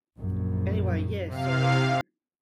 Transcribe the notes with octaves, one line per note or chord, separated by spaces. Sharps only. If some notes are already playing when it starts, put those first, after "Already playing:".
A#1 F#2
C3 F5